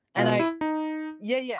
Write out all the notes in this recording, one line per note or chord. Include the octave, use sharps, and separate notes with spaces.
B2 F4
E4
D#4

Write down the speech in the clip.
And I Yeah, yeah.